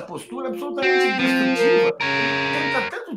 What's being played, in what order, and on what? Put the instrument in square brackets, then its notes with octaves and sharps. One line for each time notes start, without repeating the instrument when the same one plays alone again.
[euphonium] F4
[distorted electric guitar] C4 [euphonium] F#4
[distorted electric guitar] F3 [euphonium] C4
[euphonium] A#4
[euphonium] C#3 [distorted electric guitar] A#4 C#5